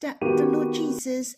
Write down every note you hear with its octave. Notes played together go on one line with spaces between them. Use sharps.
D#3 B3 F#4 G4 D#7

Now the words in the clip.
that the Lord Jesus